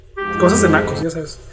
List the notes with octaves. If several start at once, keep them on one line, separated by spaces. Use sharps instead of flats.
F2 G#2 G4